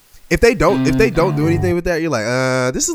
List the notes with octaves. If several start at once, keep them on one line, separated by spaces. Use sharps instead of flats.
C3
D2
G2 F#5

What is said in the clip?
if they don't if they don't do anything with that, you're like, uh, this is